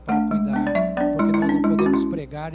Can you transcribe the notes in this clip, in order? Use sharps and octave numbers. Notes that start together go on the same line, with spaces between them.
A3 D4 F#5
G#3
B3 D4
D5
F#3 E5
B3 D4 D5
G#3 E4
E4
C#4
D4
G#3 E4
F#4
C#4
E4